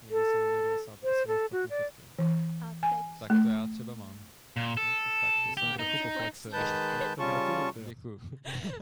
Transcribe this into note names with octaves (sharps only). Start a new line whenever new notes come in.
A4
C5
A4
F#4
D5
E3
G#5
A3
A#2
A4
G4
D#4
D#3 G#3 B4 A5 G6
C#3 G3 C#4 F4 A5 C#6